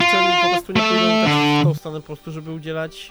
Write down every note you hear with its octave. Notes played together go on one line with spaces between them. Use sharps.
F4
A3 E5
D3